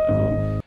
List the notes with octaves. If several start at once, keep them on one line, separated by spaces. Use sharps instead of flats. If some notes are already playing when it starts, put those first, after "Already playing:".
Already playing: D#5
G#1
G#1